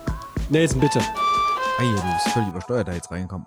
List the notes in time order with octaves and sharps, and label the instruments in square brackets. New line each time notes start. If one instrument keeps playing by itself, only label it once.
[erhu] A5
D6
C5
G#5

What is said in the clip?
Nelson, bitte. Ah, hier, du bist völlig übersteuert da jetzt reingekommen.